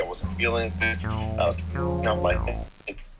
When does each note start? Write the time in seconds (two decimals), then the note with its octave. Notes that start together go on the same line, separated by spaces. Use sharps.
0.23 E2 F#3 G3
1.04 A2
1.75 C#3 F3
2.30 A1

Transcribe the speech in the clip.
I wasn't feeling good. I was, I'm like,